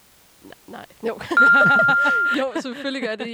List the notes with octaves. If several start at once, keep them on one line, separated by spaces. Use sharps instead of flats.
F6